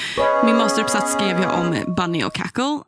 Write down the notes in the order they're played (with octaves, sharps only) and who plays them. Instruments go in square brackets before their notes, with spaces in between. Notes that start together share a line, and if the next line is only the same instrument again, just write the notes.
[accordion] B3 C#4 G#4 [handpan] B4 C#5 [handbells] D#5 C#6